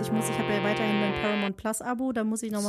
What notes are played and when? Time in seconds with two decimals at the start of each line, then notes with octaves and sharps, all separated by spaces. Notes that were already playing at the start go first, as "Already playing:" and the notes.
Already playing: C3 F3 A3
0.12 D#3
1.10 D3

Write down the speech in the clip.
Ich muss, ich habe ja weiterhin mein Paramount Plus Abo, da muss ich noch mal